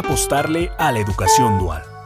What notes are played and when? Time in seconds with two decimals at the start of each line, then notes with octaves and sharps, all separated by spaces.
0.04 G4
0.37 F5
0.80 A#5
1.26 A4